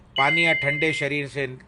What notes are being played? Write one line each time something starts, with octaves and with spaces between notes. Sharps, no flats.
C7 F#7